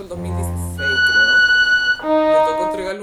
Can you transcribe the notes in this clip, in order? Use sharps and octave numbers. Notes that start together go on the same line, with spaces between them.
F2
F#6
D#4